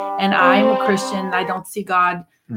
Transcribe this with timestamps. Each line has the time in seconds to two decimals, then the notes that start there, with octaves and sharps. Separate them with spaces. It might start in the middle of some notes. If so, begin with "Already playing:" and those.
Already playing: G3 D4
0.39 G3 C4
0.86 C5
1.32 A#4